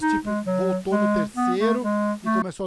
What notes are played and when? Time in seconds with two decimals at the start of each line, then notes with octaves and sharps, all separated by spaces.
0.02 D#4
0.25 G#3
0.46 F#3
0.91 G#3
1.37 B3
1.59 A3
1.81 G#3
2.25 A3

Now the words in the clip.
Stipe voltou no terceiro e começou